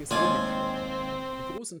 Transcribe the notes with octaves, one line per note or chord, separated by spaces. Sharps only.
D#2 G#2 C4 F4 D5 G#5